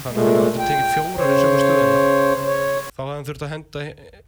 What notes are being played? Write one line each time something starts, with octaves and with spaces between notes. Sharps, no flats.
A#2 G#3 A3
G5
C#3 C5 C#5
C#5